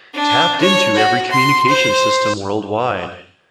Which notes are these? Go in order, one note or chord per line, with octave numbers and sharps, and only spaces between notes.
D4
C#5
F#4
C6
C5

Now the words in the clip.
tapped into every communication system worldwide.